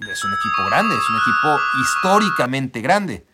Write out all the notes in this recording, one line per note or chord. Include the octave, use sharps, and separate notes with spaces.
G#6
E6
D#6
C#6
D6
D#6
D6
D#6
F6
F#6
D6
C#6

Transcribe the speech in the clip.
Es un equipo grande, es un equipo históricamente grande.